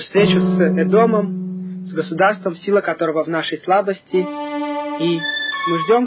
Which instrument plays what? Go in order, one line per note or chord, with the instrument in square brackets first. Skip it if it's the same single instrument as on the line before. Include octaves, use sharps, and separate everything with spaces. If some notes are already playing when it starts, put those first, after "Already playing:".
[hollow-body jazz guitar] E3 F#3 F4 F#4 A4 D5
[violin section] D4
A6
C#6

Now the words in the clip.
встречу с Эдомом, с государством, сила которого в нашей слабости, и мы ждем,